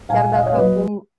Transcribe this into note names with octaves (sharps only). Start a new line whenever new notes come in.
A#2 F5 G#5
F5
D#5
C#5 F5
F#3 A#3 B4 D#5